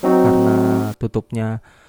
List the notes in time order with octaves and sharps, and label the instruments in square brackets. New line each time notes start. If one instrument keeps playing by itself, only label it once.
[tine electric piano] F#3 C4 D#4 F#4